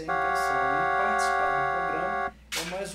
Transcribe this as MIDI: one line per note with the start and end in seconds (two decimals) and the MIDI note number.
0.08 2.27 67
0.08 2.27 73
0.08 2.27 77
0.08 2.27 78